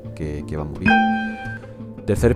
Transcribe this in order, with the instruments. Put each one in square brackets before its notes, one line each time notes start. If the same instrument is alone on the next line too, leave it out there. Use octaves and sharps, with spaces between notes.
[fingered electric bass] A3 [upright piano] G5 G6 D#7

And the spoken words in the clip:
que, va a morir. Tercer